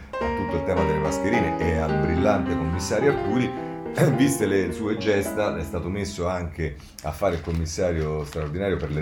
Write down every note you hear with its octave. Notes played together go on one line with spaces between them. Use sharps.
C5
A#3 A#4
C#4
G3 A#4
C#4
E3 G#4
A#3
G#3 G4
C3
C4
G2
F3 G#4
G4
F4
G4
C4
E3
A#3
G4
E3 F4
A#3
A#3
C#4
G#3 E4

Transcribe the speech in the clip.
a tutto il tema delle mascherine e al brillante commissario Arcuri, viste le sue gesta, è stato messo anche a fare il commissario straordinario per le